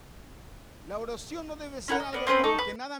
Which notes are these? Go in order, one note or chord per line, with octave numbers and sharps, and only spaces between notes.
C#4 E4 A#4 F#5
D#5
A#3 B3 D5
C4 C#4 B4 C5
D#4 A4 C#6 D6
B4